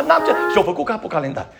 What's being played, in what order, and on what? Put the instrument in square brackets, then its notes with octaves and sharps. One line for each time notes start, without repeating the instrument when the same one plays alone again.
[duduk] D#4 [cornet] G#4
[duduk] F4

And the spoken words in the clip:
n-am ce... Și au făcut capul calendar.